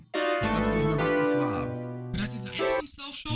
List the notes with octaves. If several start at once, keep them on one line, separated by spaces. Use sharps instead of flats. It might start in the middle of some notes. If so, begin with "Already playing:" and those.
D#4 F4 F#4 D5 D#5 F5
G#1 G2 E3 A3 A4 C#6
D4 F4 G4 B4
B2
E4 G4 A4 C5 C#5